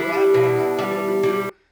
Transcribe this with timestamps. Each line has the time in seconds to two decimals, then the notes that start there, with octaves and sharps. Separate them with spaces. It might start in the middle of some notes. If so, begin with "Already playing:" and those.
Already playing: G3 D4 E4
0.34 B2
0.79 G3
1.23 G3